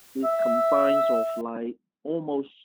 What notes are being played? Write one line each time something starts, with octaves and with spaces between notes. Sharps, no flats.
E5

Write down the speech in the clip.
this combines of like almost